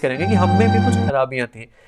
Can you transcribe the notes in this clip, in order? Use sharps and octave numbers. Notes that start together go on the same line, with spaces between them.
G2 F3 A#3 G5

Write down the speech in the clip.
करेंगे कि हम में भी कुछ खराबियाँ थी।